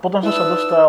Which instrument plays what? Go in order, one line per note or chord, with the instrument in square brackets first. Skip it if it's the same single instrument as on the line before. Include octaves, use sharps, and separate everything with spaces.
[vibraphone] D#4 D5 [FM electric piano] E4 [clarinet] B4 [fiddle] A5 E6